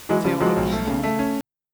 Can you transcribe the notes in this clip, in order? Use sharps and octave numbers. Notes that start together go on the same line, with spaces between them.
E3 F#3 G#3
C#3 F3 G3
F3 F#3 G#3
B1
A3
C#3
A3
C#4